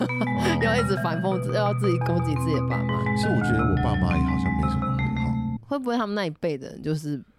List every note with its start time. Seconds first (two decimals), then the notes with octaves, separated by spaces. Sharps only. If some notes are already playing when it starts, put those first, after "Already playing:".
Already playing: B2
0.09 B3
0.27 G#3
0.44 B2
0.61 G3
0.78 C#3
0.97 E3
1.14 E3
1.31 B2
1.49 B2
1.66 B2
1.84 B2
2.01 E2
2.19 B2
2.36 C4
2.54 B2
2.71 G#3
2.89 G#2
3.06 G#3
3.23 D#3
3.41 D2
3.59 C3
3.77 F#3
3.94 F#3
4.11 C4
4.29 G#3
4.46 G#3
4.63 C3
4.82 C3
4.99 A3
5.16 A3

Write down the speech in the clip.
哦 要一直反讽，要自己攻击自己的爸妈，其实我觉得我爸妈也好像没什么和好，会不会他们那一辈的人就是